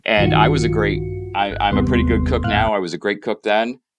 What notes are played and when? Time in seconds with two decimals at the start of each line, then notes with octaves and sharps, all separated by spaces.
0.18 A#1 G2 D#3 F4 F#4 C#7
1.51 G1 F#6
1.71 G1 D#2 C3 G3 B3 C6
2.44 G#1 E2 A2 F5 F6 F#6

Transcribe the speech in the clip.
and i was a great I, i'm a pretty good cook now i was a great cook then